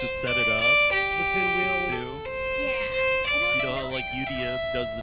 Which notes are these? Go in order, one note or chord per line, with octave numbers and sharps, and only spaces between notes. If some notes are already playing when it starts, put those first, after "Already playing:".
Already playing: C5
D5
D5
G4
A4
C5
C5
D5
E5
G5
E5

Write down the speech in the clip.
chicken set it up The pinwheels. too. Yeah, I don't. You know how like I- UDM does the